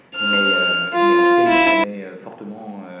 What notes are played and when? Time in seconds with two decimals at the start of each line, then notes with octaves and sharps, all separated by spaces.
0.15 F6
0.93 F4
1.48 E4